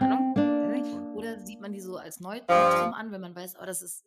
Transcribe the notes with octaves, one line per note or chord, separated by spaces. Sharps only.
C4
A#3 D4
G2 F3